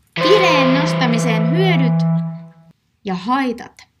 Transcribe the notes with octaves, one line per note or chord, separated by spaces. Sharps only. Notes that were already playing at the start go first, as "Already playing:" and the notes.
E3 C5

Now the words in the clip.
vireen nostamisen hyödyt ja haitat.